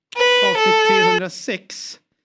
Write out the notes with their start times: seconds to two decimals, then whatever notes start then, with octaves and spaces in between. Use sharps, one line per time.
0.17 B4
0.58 A4